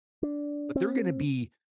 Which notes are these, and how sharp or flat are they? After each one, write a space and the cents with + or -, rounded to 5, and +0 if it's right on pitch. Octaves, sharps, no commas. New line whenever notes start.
D4 -10
C4 +35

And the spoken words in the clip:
But they're going to be